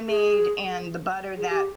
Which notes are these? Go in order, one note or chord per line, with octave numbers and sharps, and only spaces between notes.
G#4
G#4
G4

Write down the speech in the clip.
made and the butter that